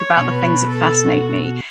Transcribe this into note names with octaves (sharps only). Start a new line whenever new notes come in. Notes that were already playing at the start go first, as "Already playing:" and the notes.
Already playing: C#5
B2
B4
B2
A4
F#4